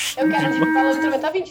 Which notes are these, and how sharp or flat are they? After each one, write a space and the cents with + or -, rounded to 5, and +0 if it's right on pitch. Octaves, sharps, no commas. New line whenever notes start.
D#4 +25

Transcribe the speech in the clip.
Eu quero um Jeep balão em tormentar 20.